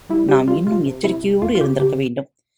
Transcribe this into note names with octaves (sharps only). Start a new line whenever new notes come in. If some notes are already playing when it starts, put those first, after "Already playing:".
G3 E4
G3 G4
G3 F4
C3 F4
C3
C3 E4
C3
E2 F4
F4
C#3 G4
C#3 G4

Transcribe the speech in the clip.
நாம் இன்னும் எச்சரிக்கையோடு இருந்திருக்க வேண்டும்.